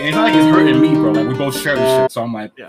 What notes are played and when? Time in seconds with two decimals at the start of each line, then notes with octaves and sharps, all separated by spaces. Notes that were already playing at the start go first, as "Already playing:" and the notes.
Already playing: C5 D#5
0.12 D#4 F5
0.29 D#3 D#5 F5
0.53 G3
0.74 D#3
0.94 G3
1.14 D4 D5
1.34 D4
1.55 D4
1.76 C3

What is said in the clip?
And it's not like it's hurting me, bro. Like we both share the shit, so I'm like, Yeah.